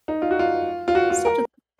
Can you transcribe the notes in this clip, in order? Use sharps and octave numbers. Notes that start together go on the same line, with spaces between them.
D#4
F4
F#4
F4
F4
F#4
F4
A#4